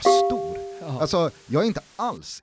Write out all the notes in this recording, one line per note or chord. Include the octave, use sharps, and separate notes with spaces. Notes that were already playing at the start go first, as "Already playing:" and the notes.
G4 F5